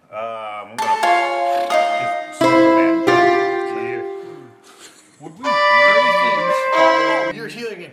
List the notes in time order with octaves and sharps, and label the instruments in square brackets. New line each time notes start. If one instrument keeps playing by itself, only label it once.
[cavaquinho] A4 A5
F4 C#5 F5 G#5
D#4 F5 D#6
[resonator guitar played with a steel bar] E4 C5
F4 G4
[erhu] D5 [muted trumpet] B5
[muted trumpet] C5
[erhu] E4